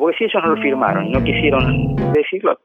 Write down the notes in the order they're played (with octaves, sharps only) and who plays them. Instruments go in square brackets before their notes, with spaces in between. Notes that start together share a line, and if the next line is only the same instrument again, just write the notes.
[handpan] A3
E3 F#3
[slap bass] A#1 G2 [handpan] A#3
[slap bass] D#1 [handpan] C#3 C4
[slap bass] C#3 G#3 [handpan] F4 G4 B4